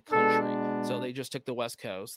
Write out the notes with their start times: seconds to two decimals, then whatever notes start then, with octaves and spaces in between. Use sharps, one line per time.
0.11 B2 G#3 B3 D4 A4